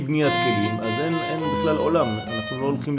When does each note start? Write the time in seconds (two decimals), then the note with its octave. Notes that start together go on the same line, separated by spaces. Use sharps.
0.24 A#2 F3 B3 F4
0.83 F4
1.12 F4
1.41 F2 D#3 G#3 D#4 B4
2.00 F#5
2.29 D#5
2.58 B2 F#3 A#3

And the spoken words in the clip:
בניית כלים, אז אין, אין בכלל עולם, אנחנו לא הולכים